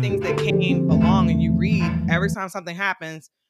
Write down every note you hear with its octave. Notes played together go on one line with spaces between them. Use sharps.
D2 G4
D3 A4
F3 G4
D3 C4
E2 A3
C3
E2
F3
E2
E2
E2